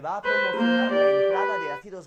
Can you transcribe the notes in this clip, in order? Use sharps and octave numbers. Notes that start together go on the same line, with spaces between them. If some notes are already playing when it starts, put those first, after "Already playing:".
B4 C5
A#3 C5
G4 D5
B4